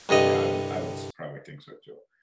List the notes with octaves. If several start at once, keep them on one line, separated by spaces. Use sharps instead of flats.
C2 G2 D3 D#5